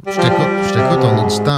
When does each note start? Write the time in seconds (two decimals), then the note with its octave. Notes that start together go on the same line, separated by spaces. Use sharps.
0.06 G3
0.18 F3
0.30 G3
0.78 C3
0.95 B2
1.13 G#2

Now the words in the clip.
Je t'écoute, je t'écoute, on a du temps